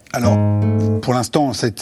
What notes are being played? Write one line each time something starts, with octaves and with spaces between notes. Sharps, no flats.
G#2
A3